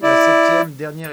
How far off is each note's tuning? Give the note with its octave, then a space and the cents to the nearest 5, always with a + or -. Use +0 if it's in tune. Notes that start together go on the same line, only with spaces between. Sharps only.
E4 +0 D5 +5